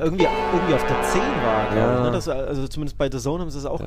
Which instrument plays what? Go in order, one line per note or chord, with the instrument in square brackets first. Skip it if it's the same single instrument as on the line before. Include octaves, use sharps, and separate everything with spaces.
[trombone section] C2 B2 [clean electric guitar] A4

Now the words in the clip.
Ja, irgendwie, irgendwie auf der 10 war er, glaube ja. ich. Ne? Das, also zumindest bei The Zone haben sie es auch ja.